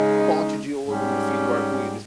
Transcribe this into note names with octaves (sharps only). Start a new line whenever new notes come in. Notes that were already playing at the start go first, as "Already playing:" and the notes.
Already playing: C#3 G#3 D#4
G#2 G3 C#4 G4